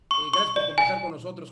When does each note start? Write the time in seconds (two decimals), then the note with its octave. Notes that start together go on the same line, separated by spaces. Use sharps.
0.11 C#6
0.34 C#6
0.56 D5
0.78 G#5